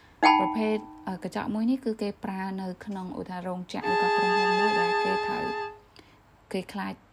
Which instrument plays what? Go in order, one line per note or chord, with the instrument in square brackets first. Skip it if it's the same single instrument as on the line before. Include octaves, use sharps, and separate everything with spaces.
[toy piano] D#4 F#5 G5 A5 B5
[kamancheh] G#4 A5